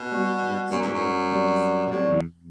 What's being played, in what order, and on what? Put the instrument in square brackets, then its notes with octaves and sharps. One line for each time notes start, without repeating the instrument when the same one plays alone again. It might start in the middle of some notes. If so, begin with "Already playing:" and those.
Already playing: [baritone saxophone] B2 [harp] E4
[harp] G3 B3 F#4
[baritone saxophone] F#2 [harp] G3 B3 F#4
[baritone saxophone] E2
F#2
[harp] F#3 C4 G4 D5
[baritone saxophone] B2
[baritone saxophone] A2 [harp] F#3 C4 G4 D5